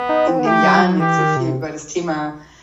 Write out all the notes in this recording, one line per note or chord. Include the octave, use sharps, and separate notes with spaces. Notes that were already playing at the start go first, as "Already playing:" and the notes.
Already playing: B3
D#4
C4
B3
A3 G4
F#3
G3
F#3
E3 G4
D#3
C3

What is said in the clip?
in den Jahren jetzt so viel über das Thema